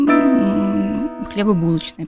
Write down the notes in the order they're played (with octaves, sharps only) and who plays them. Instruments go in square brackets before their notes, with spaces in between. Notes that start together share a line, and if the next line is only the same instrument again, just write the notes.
[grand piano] B3 D#4 E4 E6 A6 D7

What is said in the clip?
хлебобулочные